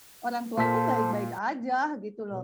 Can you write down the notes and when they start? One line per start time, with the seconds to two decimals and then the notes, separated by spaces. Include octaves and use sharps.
0.57 A#2 F4 A4 C5 B6